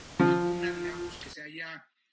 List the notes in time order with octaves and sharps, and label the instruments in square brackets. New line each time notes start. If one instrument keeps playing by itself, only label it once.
[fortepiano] F3 [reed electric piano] F4